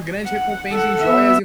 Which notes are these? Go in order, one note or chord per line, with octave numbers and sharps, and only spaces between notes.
F#5
A4 F#5
B3 E5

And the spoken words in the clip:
grande recompensa em joias e